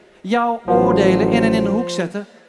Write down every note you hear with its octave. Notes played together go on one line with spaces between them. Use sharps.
A1 F3 F#3 C5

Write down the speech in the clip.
jou oordelen, in en in de hoek zetten,